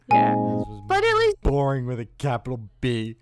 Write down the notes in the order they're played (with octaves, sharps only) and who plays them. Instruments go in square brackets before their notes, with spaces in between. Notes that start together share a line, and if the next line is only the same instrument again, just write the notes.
[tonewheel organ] A#2 G#3 C4 D#4 [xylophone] G#5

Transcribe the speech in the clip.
Yeah. This was But at least boring with a capital B.